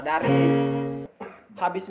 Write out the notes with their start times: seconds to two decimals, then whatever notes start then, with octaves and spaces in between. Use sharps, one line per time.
0.21 C#3 A#3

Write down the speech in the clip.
dari habis